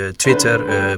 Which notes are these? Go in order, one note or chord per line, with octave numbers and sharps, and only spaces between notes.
C5
D3 B4
G3 A4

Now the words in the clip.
Twitter,